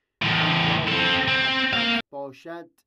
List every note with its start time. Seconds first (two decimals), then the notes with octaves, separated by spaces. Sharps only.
0.22 E2 A2
0.88 C4 A4
1.28 C4
1.73 A#3 F5